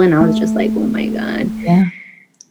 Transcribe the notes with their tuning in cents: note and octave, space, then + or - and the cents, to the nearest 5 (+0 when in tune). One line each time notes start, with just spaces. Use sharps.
A3 -10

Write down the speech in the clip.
And I was just like, oh my God. Yeah.